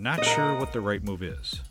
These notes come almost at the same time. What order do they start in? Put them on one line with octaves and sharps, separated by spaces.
D#5 F#5 A#4